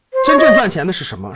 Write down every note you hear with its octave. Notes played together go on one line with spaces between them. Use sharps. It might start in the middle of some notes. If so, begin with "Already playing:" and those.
C5
C#5
D#5